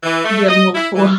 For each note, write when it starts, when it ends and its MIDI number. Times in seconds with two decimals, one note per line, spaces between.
0.03 0.22 52
0.24 0.44 57
0.49 0.66 75
0.75 0.88 64
0.96 1.06 52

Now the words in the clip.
delmål två.